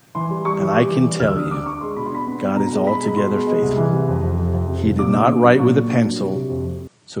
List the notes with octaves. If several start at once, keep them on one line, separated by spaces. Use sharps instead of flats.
E3 C6
G3
G3 C#6
E3
G3 D6
E3
G3
D2 F6
E6
D4 D#6
D4 D6
D4 C#6
G#3 C6
B2 B5
C6
D4 B5
B3
D4
B2 A#5
G#3
G#3 B5
G#3
B5
B2 C6
G#3
G#3
C2
E3
C3
F2
F2
C3
F2
C3
C3
A#2 D6
D4
B3
F#3
A#2 C#6
A#2
D4
F#3
C3
C3
F2